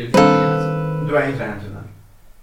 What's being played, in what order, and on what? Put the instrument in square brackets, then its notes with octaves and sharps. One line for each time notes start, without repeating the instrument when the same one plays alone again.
[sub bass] D#3 [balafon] G3 C4 D4 [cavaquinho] A4 B4 [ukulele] C5 F5